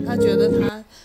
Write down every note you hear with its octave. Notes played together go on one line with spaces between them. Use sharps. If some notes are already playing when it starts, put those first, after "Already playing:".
Already playing: G#2 F3 G#3 C#4
A#4
B2 F#3 C#4 A#4